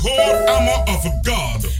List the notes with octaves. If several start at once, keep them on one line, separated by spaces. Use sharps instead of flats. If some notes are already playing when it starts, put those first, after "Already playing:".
E5
G#4
E5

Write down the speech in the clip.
whole armor of God.